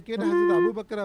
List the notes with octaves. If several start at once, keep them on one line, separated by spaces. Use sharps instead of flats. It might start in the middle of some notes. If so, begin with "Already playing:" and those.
G3
E4
F4